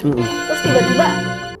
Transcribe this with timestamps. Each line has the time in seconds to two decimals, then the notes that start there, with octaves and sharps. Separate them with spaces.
0.19 F4 F#6
0.64 B1 B2 F3